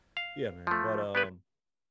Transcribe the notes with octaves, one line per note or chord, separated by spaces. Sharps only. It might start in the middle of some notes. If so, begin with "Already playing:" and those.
F5
F3 A3
B3 G4 B4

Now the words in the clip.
yeah, man. But um,